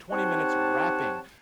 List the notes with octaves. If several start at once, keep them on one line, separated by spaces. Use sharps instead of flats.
C4 D#4 G4 C#5 F#5 A5